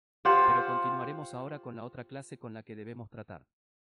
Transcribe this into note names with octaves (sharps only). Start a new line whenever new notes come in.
F4 G4 C5 F#5